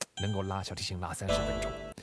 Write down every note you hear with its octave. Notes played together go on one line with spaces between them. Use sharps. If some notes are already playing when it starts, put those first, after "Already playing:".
G5
G1 A3 E4 B4 D5 E5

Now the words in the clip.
能够拉小提琴拉三十分钟。